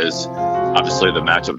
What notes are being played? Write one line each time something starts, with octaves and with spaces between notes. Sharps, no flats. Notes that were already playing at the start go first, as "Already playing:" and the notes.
Already playing: C3 E4
F3
G#3 F4
F#4
C3
G#4
C#2 C5
F3